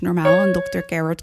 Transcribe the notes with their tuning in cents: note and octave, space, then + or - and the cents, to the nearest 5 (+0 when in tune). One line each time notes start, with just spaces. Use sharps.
C#5 -10